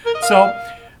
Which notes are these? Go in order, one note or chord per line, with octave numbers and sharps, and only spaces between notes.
A#4
D#5
F5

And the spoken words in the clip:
So,